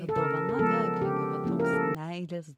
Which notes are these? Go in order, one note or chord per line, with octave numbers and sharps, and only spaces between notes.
A4
C#3 A#4
A#4
F3 G#3 B3 A4
C#3 G4
F3 A#3 C#4 E4
A#4
A4